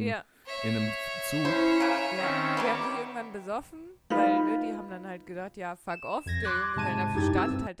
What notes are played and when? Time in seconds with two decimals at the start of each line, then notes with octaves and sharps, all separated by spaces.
0.47 C#5 E5
1.45 C#4 E4 C5
1.80 C#3 A#3 G#5
2.17 D#3 C4 C#4
2.57 D#3 G3 B3 D6
4.10 D#4 F4 B4
5.90 E7
6.26 F2 G#6 A#6
6.43 C6 D6 F#6 G#6 A6
6.76 G#2 C3 G#3 A5 G#6 D#7
7.14 F#2 D#4 E4 G4 G#6 A6
7.35 G2 C4 E6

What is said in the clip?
ja, in einem Zug. ja. Die haben sich irgendwann besoffen, weil ne, die haben dann halt gedacht, ja, fuck off, der Junggesellenabschied startet halt